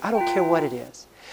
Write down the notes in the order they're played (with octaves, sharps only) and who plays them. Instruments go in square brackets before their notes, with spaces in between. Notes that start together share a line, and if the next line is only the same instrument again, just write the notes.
[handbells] G5
A#5
F4